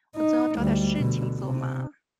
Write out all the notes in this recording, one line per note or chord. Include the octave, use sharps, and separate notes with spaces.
D#4
D2 G3
B2 D3
C3